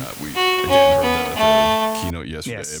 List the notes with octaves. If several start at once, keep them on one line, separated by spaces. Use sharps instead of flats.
F#4
C#4
B3
A3